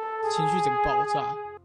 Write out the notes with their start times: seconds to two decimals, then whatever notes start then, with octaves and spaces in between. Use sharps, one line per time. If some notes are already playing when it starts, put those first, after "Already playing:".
Already playing: A4
0.24 G#4